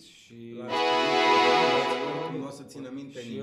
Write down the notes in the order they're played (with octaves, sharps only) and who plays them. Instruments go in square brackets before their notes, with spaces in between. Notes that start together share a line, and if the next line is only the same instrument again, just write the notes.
[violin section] B3 E4 F#4 G#4 B4